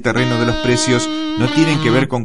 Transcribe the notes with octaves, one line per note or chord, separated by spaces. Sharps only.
D#4
D4
D#3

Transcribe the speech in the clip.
terreno de los precios no tienen que ver con